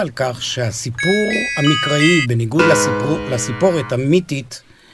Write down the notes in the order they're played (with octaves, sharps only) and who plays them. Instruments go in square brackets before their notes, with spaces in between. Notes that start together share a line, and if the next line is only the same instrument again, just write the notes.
[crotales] G#6 C#7
B6 D#7
D#6 F#7
B6 C7 E7 G7
[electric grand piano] G#2 B4 F6 E7